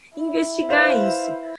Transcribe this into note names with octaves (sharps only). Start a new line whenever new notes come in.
E4
B4 C5 F5